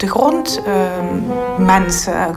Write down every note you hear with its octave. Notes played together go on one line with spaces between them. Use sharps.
C4
G#4
F3
B3
A#4